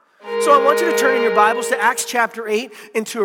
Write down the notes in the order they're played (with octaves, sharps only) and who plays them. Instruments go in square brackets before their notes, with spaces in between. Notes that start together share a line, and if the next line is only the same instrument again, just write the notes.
[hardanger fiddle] G#3 A#4